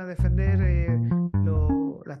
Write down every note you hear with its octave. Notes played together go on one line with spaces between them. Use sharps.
B1
F#2
C2
A#2
F3
G2
E1
C#4